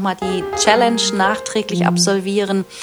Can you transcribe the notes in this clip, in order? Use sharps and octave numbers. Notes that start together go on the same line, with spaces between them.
G#4
G4
G4
G#4
A#4
G3
C5
F3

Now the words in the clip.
mal die Challenge nachträglich absolvieren.